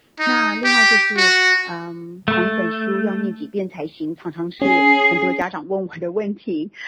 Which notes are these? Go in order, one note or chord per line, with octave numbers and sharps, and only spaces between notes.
D#4
G4
F#4
A3
C#4 G#4